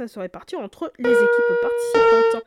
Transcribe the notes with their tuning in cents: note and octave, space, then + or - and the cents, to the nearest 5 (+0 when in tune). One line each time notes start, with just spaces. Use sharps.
A#4 +35
A#4 -40